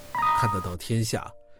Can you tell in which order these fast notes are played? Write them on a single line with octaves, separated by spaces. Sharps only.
B5 A#5 D#6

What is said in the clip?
看得到天下